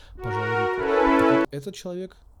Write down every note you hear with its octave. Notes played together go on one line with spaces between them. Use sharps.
F#4 A#4
C#4 E4 A4 B4